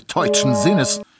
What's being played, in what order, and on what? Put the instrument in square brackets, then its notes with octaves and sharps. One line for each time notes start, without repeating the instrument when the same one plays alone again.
[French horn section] G#3 D5